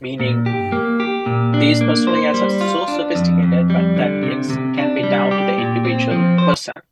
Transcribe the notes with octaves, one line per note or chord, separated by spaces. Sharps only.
A#2
G4
A#3
G4
A#2
D4
A#3
C5
G3
F4
D4
F2
F2
G3
D3
C3
C3
D4
G3
G4
A#2
C4
F3
C5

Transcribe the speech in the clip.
Meaning, mm-hmm. These personal AIs are so sophisticated, but that it can be down to the individual person.